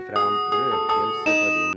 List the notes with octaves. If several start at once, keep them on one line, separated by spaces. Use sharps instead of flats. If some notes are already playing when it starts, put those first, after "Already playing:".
Already playing: F#4
G#4 D#6
G#4 D#6
A4
A4 D#6
D#4 E7